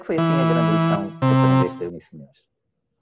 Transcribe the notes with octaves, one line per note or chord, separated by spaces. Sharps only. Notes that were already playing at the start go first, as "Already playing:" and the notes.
E3
C3